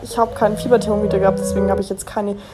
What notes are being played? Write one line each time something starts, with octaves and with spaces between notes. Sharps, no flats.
A#4
B4
C#5
E3 B4 D#5
G3
D#2 D#5
C#5
B4
E3 A#4 C#5
G3 B4
C#5
E2
G#4 B4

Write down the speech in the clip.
Ich habe keinen Fieberthermometer gehabt, deswegen habe ich jetzt keine